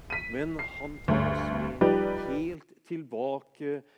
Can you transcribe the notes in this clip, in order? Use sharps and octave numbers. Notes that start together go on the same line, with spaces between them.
B6 D#7
C7
D2 G2
F3 G3 D#4 G4 B4 D5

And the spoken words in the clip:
men han tar oss med helt tilbake